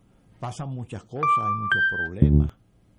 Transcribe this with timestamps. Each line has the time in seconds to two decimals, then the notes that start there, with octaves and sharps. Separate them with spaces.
1.23 D6
1.72 G6
2.22 D2